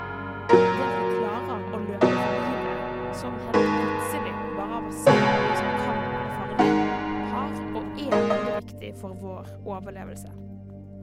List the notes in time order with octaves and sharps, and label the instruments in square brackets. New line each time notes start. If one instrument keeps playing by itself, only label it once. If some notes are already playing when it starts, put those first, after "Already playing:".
Already playing: [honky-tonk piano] F#2 C#3
A#2 F#3 A#4
E2 B2 F#3 D#5
D#2 D#3 G#3 B4
C#2 B2 G#3 C#5
G#2 D#3 G#3 F#5
A#2 G#3 D#5
D#5